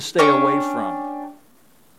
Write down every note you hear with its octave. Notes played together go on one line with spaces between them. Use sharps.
C#4 D4 G4 C#6